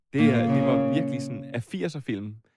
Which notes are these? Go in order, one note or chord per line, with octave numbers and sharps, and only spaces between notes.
A#2 A#3
C#3